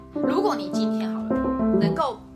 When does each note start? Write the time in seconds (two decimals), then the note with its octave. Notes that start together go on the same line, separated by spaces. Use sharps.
0.15 D4
0.23 C4
0.30 D4
0.73 A3
1.30 C4
1.44 C4
1.59 A3
1.73 G3
1.82 E3